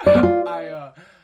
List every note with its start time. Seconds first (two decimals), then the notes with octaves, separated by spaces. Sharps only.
0.06 D5
0.15 B3
0.23 F4